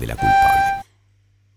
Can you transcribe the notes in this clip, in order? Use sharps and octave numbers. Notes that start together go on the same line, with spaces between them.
G5